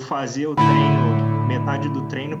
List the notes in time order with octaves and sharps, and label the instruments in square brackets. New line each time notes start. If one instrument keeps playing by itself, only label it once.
[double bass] A2 [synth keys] D3 A3 E4 [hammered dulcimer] B5